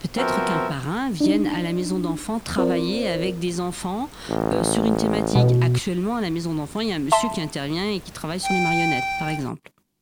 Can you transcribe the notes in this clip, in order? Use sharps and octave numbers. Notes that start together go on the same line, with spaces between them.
F3 B3 C4 F#4 A#4 E5
D4 D#4
C4 F4 A#4 C5 D5
A1
B2
E5 A5 C6
G5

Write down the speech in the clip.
peut-être qu'un parrain vienne à la maison d'enfants travailler avec des enfants euh, sur une thématique. Actuellement, à la maison d'enfants, il y a un monsieur qui intervient et qui travaille sur les marionnettes, par exemple